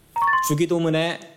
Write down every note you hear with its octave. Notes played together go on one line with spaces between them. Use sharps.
A#5
C#6
A6
C6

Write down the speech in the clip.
주기도문에